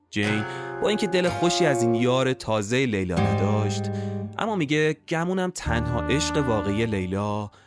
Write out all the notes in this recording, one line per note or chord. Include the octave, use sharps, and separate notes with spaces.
C3 F3 F#3 G#4
F3 C#4 F4
G#2 G3 G#3
D#2 D4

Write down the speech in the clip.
جین با اینکه دل خوشی از این یار تازه لیلا نداشت اما میگه گمونم تنها عشق واقعی لیلا